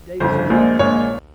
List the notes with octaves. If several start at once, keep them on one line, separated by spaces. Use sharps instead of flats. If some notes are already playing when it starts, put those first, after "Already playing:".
G1 F2 C#3 C5
A#1 A#2 G#3 C5
A#1 A#2 G#3 C#5